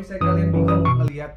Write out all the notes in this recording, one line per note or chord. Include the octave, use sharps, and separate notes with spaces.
F#2 E3 D#6
F#2 E3
D#6
B2 C#6